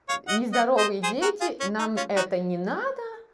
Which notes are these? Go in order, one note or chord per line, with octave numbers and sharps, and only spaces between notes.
C#5 F5
D#5 F#5
D#5 F#5
C5 D#5
G#4 C5
F#4 A#4
F4 G#4
C#4
D#4
C#4 F4
D#4 F#4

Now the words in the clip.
нездоровые дети, нам это не надо,